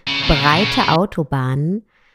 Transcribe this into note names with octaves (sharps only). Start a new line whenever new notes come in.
C#3
B2
A#2
B2
C#3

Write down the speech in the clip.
breite Autobahnen,